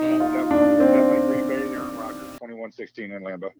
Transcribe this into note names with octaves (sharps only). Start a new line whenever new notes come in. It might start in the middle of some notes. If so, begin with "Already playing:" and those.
Already playing: D#4
F4
D4
C4